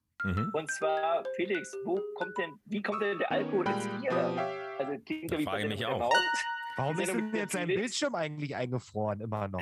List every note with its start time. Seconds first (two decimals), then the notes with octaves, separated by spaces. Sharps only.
0.20 F6
0.37 E6
0.69 G6
0.82 G4
0.97 G#6
1.25 C5
1.55 F#6
1.73 G4
1.97 G#4
2.21 F#6
2.36 B5
2.92 C#6 D#6 E6
3.30 D#3 B3 C#4 C#5
3.65 A#2 G3 G#3 G5 B5 F#6
4.10 B2 F3 C4 G4 B4 D#6
4.37 G4 C#5 E5 F5 G5
6.11 A#5 F#6